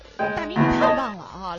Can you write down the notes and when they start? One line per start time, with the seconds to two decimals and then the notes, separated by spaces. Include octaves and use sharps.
0.19 G#3 G5
0.56 E2 B2
0.80 C#5 D#5 A5